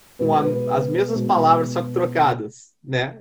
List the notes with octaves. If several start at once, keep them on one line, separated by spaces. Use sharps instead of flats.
B2 G#3 B3 B4
B4
B2 G#3 B3